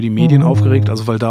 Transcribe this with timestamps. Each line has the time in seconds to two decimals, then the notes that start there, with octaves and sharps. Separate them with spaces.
0.18 E3
0.30 C#3
0.42 E3
0.54 G#2